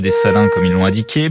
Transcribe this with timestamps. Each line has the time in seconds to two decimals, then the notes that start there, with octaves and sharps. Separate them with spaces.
0.04 A#4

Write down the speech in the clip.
des Salins comme ils l'ont indiqué,